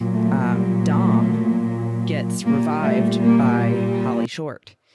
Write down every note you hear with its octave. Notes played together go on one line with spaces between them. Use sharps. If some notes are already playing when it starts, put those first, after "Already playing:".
Already playing: A#2 F#3
A3
G3
A3
A#2 G3 A#3
A3
A#3